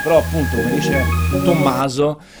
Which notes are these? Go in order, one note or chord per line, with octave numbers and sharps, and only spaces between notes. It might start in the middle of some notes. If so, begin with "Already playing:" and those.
Already playing: G#5
E2
D#3 F#3 A#3
E2 C#6
D#6
C#3 F#3 C#4 D#6
C#6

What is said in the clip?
Però appunto, come dice Tommaso,